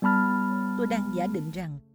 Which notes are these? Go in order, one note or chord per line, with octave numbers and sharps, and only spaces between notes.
G3 B3 A5 B5 F6 A6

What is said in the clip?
Tôi đang giả định rằng